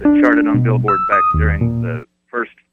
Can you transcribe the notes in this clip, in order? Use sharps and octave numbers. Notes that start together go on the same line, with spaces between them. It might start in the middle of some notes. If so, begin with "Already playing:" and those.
D4
B2
E6
D#6
D#2
A#2